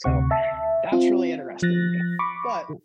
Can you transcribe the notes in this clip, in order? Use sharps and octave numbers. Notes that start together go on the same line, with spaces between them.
D2 C3 F#5 C#6
E5 A5
C4 F4
F3 F#6 A6 A#6
B5 C#6 D6